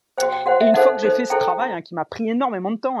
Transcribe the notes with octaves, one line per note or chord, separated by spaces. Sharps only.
C5 G5
F#4
G5
F#4 C5 F#5
E5
D#4 A4 C5 F#5
D#4 A4 C5
E4 A4 C5 G5
E4